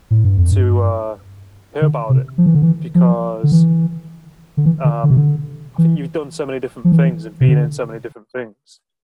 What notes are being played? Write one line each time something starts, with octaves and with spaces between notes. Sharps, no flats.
A2
G2
F2
G2
D3
C3
F3
E3
D3
E3
F3
D3
E3
D3
E3
D3
D3
C3
D3
E3
F3
E3
C3
D3